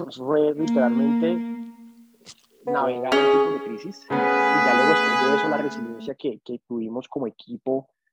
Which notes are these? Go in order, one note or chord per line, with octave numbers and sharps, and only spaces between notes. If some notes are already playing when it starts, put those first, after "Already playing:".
A#3
B3
B2
C#4 G#4
C#3 A3 B3 G#4 B4